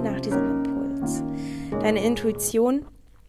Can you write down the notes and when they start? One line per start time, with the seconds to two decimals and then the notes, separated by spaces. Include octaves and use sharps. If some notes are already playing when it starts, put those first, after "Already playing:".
Already playing: C3 F3 C4 C#4
0.31 A#3 C#4 D#4 A#4 C#5
1.01 D#3 A#3 F4
1.72 A#2 G#3 D#4 G#4 A#4 C#5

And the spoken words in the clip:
nach diesem Impuls. Deine Intuition